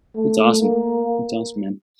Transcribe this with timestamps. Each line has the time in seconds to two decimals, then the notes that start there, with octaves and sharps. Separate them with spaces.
0.16 A3
0.61 A#3